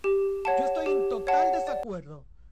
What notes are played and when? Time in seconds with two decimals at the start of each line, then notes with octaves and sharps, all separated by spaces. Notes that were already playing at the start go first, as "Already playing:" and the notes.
0.04 G4
0.45 C#5 F#5 A5
0.86 G4
1.27 C#5 F#5 A5
1.67 D5